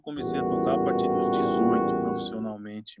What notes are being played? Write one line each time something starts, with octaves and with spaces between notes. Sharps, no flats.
A1 E2 A#2 G3 F#4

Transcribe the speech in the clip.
comecei a tocar a partir dos 18, profissionalmente